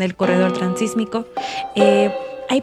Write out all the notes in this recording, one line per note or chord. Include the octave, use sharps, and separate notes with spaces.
F#3 B3
G5
G4 C5 C#5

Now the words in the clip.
el corredor transísmico. Eh, ¿Hay